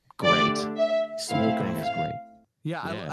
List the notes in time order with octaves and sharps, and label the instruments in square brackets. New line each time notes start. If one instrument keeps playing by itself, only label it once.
[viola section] D3 A3 D4 G4 [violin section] D5
[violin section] E5
[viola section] A3 C4 E4 [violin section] F5
[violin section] F5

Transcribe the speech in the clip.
great. The Super whole thing is great. Yeah, Yeah.